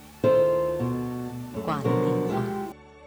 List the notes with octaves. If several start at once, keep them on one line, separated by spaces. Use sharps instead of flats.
D#3 E4 F4 A4 C5
B2
F#2 A3
B2 D3 F3 F#3 A#4
G#3 E4 F4 G4